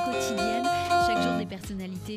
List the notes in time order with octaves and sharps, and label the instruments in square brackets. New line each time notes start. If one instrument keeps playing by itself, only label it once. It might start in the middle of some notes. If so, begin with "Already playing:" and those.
Already playing: [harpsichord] F4
C3
F4
F4
F4
F2